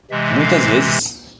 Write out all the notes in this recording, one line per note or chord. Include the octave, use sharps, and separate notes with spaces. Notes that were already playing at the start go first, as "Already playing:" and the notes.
C3 E3 G#3 E5
F5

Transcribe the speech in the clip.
muitas vezes